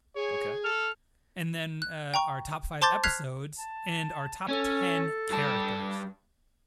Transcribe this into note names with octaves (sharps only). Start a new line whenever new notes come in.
G#4 C#5
A4 F6
F#6
G5 A#5 C#6
C5 A5 C6 D6 G6 A6
F6 F#6 G#6 B6 C7 F7
A5
C#4 A4
G2 A5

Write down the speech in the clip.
Okay. and then uh, our top five episodes and our top 10 characters